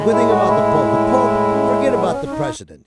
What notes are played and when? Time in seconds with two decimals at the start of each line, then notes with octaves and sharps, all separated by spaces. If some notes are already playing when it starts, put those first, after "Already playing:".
Already playing: A2 G#3
0.12 E4
0.30 F#4
0.49 E4
1.95 B3
2.13 C#4
2.25 C#4
2.31 D#4